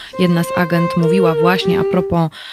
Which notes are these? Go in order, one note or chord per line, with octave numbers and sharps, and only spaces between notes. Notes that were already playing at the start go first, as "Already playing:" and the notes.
C5
C5
C5
A#4
G4